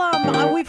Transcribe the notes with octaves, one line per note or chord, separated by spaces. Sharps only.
G5
D#3 A#3 C#4 G4
G5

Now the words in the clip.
um, uh, we've